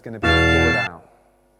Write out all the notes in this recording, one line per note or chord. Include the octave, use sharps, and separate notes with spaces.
E2 B2 F5 A5